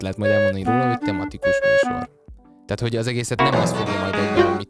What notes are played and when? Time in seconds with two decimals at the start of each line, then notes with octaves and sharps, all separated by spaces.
0.23 C#5
0.65 B3
1.01 D4
1.43 C#5
1.61 C#5
1.84 B3
3.39 A#3 E4 F#4
3.52 B1 E2 E3 F#3
3.74 A#2 A4
3.86 A3 A#3 D#4
4.13 G#2 B2 F#3 G#3
4.37 F4 F#4 G5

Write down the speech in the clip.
lehet majd elmondani róla, hogy tematikus műsor. Tehát, hogy az egészet nem az fogja majd egybe, hogy mit